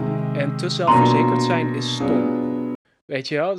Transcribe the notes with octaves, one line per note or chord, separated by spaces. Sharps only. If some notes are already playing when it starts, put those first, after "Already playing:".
Already playing: C3 D#3 G#3
B2 F#3 A#3 D4 F4 A#5 C6
F#3 B3 D4 F4 G#4